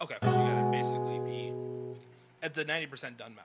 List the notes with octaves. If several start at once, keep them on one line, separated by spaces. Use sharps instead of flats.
B2 G#3 F#4